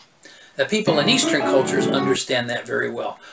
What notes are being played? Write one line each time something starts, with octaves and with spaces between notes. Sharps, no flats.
A2 D3 D#3 G#3 D#4 F4
D#4 E4 E5
C#4 F#4 G#4 D5 E5 G#5
A2 C3 D#3 F#3
F#2 A2 C#3 E3 G3 A3
G#2 C#3 F#4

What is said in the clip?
The people in Eastern cultures understand that very well.